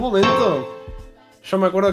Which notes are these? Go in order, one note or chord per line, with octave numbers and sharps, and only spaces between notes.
C4 A4 C5 C#5 A5 A#5